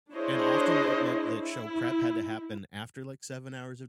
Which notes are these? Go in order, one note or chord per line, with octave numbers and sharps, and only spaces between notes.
D4 E4 G#4 C5 C#5 D#5
E4